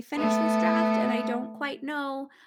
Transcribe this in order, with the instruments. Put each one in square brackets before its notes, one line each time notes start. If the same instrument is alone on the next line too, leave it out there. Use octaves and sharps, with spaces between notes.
[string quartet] A3 B3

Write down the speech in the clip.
finished this draft and I don't quite know